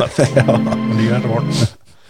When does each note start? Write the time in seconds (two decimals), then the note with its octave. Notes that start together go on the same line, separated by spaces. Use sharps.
0.18 C3 D#3 A3 C4 C6
0.95 C#3 E3 G#3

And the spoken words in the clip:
Der. Ja. Den ligger her til morgen.